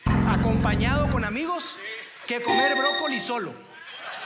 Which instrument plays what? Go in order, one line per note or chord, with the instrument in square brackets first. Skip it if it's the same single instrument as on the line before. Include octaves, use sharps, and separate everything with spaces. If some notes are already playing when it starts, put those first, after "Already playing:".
[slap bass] F1 C2
[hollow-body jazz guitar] F4 G4 [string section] A#6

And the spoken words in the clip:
acompañado con amigos que comer brócoli solo.